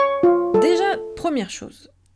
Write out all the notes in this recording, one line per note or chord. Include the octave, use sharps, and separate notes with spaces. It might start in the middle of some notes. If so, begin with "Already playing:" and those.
Already playing: C#5 C#6
F4
A4